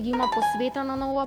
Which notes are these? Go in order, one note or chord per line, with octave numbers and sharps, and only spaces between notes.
A#4
B5
A5
G#5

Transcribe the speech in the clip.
ги има посветена на ова